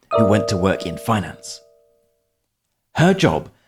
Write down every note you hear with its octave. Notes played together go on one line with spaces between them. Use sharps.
A#4 D5 E5 D#6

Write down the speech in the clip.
who went to work in finance. Her job